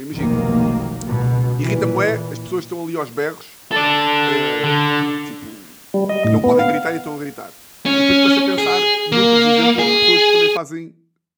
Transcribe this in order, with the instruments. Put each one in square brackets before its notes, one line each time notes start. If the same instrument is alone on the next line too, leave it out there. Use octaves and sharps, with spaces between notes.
[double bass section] F1 B1 D#3 A#3
C#2 B2
A#2 E3
[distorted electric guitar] A4 D5
D3
[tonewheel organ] G3
D#5
A2
B3
F5
[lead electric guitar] C#4
G#4
A#3
G#4